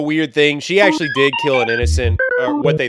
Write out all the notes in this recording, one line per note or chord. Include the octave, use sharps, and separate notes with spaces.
D#4
G#6
C6
A#5
G5
G6
D#2
F2
C5
B4
D4
D#3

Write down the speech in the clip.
weird thing. She actually did kill an innocent, or what they